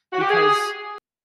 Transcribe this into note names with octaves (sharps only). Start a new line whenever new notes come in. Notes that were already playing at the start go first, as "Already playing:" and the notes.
F#4
G4
G#4